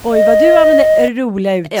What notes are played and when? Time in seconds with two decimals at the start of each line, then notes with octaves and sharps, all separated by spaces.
0.12 D#5